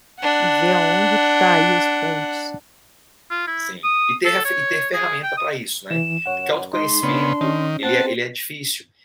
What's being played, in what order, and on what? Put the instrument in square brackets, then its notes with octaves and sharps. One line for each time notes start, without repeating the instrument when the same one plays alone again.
[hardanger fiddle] D4 F#5
[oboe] F4
E4
D#6
A4
C#5
G#4
G5
D#6
[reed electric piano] E3 [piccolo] E7
[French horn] F#2 [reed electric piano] C#5 F#5
[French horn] G#3 [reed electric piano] D#4 [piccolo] C6
[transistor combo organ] C#3 B3 [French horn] D4
[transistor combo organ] D#3 [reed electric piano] C#4
[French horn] C4 [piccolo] F#5 [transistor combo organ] A5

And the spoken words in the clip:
e ver aonde que está aí os pontos. Sim, e ter, e ter ferramenta para isso, né? Porque autoconhecimento, ele é, ele é difícil.